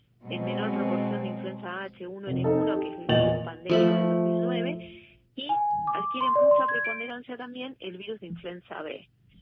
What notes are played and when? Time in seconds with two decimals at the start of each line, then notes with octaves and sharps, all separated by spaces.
0.23 B2 F#3 G#3 C4
2.27 F1
2.44 D#4 A4
2.76 G4
3.09 E2 A#2 D#5 A6 F7 F#7
3.69 F3 A3 B5
5.49 G#5
5.87 D6
6.21 C6
6.36 D5
6.51 C6
6.68 G#6
6.84 D7